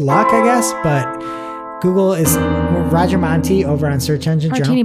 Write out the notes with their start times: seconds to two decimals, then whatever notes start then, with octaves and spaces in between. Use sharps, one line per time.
0.09 A3 C4 E4 E5
2.25 E2 D#3 C4 D4 D5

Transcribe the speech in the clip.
luck, I guess. But Google is Roger Montti over on Search Engine Journal